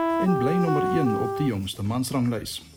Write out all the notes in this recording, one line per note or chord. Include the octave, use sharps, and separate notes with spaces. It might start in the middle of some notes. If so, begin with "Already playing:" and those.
Already playing: E4
G4
F#4
G4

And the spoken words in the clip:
en bly nommer 1 op die jongste mansranglys.